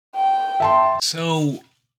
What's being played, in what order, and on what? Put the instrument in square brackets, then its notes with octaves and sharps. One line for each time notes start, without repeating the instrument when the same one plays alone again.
[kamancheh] G5
[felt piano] E5 A5 C6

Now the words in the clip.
So,